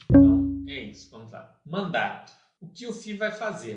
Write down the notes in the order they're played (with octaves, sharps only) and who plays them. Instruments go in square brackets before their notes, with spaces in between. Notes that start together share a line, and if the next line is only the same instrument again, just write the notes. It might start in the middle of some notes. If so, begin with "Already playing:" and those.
[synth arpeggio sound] B1 F2 C#4